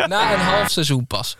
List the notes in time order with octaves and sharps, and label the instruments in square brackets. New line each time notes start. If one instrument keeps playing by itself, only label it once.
[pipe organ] E2 C#3 G#3 B3 F#4